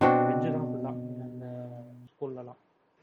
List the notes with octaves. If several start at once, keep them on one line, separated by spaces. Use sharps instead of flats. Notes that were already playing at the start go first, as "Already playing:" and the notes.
B2 C4 D4 F#4